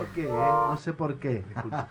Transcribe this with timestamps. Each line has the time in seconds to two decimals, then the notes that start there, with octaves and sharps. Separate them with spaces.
0.24 D5
0.28 A4
0.32 A#4
0.36 F4